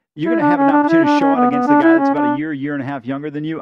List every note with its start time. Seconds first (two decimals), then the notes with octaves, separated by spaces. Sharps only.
0.25 E4
0.41 D4
0.57 C#4
0.72 D4
0.83 D4
0.89 E4
1.04 D4
1.20 C#4
1.36 B3
1.51 B3
1.67 D4
1.83 E4
1.99 C#4
2.14 D4